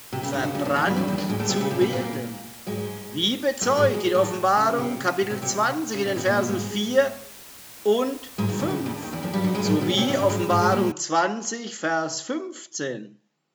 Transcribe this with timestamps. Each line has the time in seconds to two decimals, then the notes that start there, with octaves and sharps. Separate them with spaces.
0.13 C3
0.23 C#3
0.33 D2 D3
0.43 C#3
0.55 D2 D3
0.65 D#2 D#3
0.75 E2 E3
0.86 G2 G3
0.96 E2 E3
1.08 D#2 D#3
1.18 D2 D3
1.29 G#2 G#3
1.39 A2 A3
1.49 C3 C4
1.61 C#3 C#4
1.71 C3 C4
1.81 B2 B3
1.93 A#2 A#3
2.67 G#2 G#3
3.61 A2 A3
3.77 G#2 G#3
3.94 G#2 G#3
4.14 A2 A3
4.57 C#3 C#4
4.68 C#3 C#4
4.78 C3 C4
5.21 B2 B3
5.31 C3 C4
5.42 C3 C4
5.94 C#3 C#4
6.06 C3 C4
6.16 B2 B3
6.26 A#2 A#3
6.37 B2 B3
6.48 G#2 G#3
8.38 G#2 G#3
8.49 D#2 D#3
8.59 D2 D3
8.71 C#3
8.86 D2 D3
9.02 D#2 D#3
9.13 E2 E3
9.23 F2 F3
9.33 G2 G3
9.44 F#2 F#3
9.55 G#2 G#3
9.65 A2 A3
9.81 B2 B3
9.90 C#4
9.97 C3 C4
10.08 C#3 C#4
10.18 G2 G3
10.29 G#2 G#3
10.50 G#2 G#3
10.61 G#2 G#3
10.71 A#2 A#3